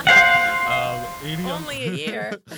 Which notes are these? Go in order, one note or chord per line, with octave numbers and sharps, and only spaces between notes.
C5 F5 F#5